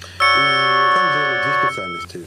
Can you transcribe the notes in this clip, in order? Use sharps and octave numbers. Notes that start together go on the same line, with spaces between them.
F#4 C#5 D5 E6 C#7